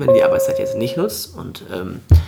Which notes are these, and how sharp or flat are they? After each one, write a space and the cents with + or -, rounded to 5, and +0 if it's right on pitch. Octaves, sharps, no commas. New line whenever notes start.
C5 +45